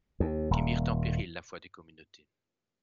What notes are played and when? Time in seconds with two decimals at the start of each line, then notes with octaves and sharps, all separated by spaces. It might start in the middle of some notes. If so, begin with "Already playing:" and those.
0.20 D#2
0.51 D#1